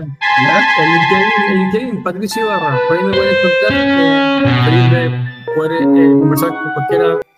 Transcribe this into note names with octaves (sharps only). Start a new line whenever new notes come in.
G#5 A5 C6 G#6 B6
A5
B4
C5
C#4
B2
A6
A#4
C#3
D#4
C#6
F#5
G#4
B4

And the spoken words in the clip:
El LinkedIn, el LinkedIn, Patricio Barra, por ahí me pueden encontrar. Eh, feliz de poder eh, conversar con cualquiera.